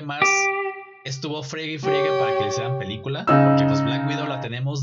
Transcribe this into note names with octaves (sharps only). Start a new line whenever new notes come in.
G4
G4 C#5
C#3 D#4 E6